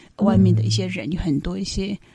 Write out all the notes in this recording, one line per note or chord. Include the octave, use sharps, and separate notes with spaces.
G#3
A3
G#2
A2